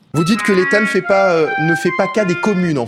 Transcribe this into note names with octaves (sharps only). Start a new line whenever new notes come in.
E6
G#3
C#4
F5
G5
C6
F4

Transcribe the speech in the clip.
Vous dites que l'État ne, fait pas, euh, ne fait pas cas des communes, en